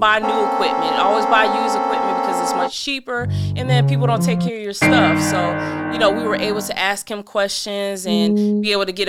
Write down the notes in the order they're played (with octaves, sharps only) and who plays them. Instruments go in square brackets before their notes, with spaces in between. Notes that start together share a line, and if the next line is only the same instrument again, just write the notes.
[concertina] A#3 C4 C#4 A4
[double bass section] G1
C#3
F3
[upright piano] G1 D#3 C7 D7
[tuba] G#3